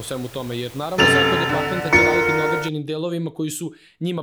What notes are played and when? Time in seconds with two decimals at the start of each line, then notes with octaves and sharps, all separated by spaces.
0.98 F1 F#2 A4 F7
1.49 D3
1.93 F4 A#4 C#7